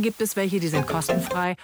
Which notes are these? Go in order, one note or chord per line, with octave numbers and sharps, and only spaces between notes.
B3 G4 C5 F#5 G#5
C#2
F3 A#3 C4 G4 D5 E5
C5 G5